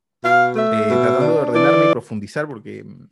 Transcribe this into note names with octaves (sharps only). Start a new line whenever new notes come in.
B2 F5
A3 E5
B2
D4
E3 D5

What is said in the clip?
eh, tratando de ordenarme y profundizar, porque,